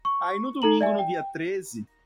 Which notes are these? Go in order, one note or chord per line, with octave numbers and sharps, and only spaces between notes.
C#6
D#4 A4 A#5 F#7
D5 E5 G#5
G5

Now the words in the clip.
Aí no domingo, no dia 13,